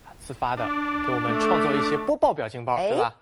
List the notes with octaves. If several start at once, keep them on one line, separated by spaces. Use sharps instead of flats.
D4
A3